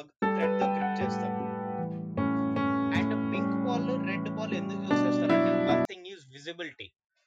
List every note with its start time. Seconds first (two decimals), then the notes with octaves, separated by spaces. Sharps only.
0.22 G3 A4
0.42 B4
0.61 G3 G5
0.81 F#5
1.01 A2 G4
1.40 G3
1.78 E3
2.17 A2 C#4
2.56 A2 C#4
2.95 A2
3.34 G3 C#4
3.73 E3
4.13 E3
4.52 G3
4.91 B2 D4
5.29 F#3 E4
5.69 B2 E4